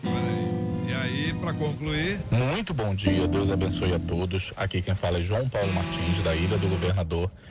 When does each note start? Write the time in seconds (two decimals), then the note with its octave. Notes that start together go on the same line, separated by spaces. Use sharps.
0.03 E2 G2 A#2 F3 B3
3.07 F1 E2 D4
5.62 E3 F#3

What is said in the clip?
Olha aí. E aí, para concluir. Muito bom dia, Deus abençoe a todos. Aqui quem fala é João Paulo Martins, da Ilha do Governador.